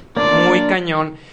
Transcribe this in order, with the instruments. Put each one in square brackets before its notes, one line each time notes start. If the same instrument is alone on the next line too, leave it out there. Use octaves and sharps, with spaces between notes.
[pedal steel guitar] A#3 D4 F4 [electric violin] D5